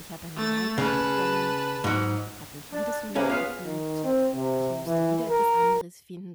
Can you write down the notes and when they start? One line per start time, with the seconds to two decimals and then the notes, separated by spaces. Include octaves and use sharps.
0.36 A3 A6
0.78 C#3 B4 A5
1.84 G#2 F#3
2.72 D4
3.15 C3 A#3 C#4 G#4 B4
3.29 B3 F4 G#4 B4 F5
3.64 D#3
4.04 C4
4.35 C3
4.86 E3
5.28 A#4